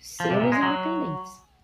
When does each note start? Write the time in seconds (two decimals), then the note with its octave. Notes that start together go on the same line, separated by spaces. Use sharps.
0.20 F3
0.31 C3
0.41 A#2
0.52 G#3
0.63 F#3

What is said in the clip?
Selos independentes.